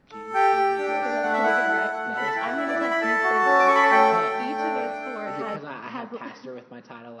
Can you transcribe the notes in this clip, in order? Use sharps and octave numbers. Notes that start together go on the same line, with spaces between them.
A4
G4 G5
G4
D4
D4
A3 F#5
E5
E4 F#5
A4
A3
A4 B5
A5
E4 G5
F#5
E4 E5
D5
E4 E5
B5
A4 A5
F#4
C#4
D6
A4 C#6
B5
A5
A3 G5
A4
A3
D4
D4
A4
A4